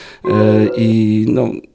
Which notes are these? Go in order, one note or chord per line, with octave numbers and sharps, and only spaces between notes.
F#4
C5
B4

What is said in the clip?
e, i no,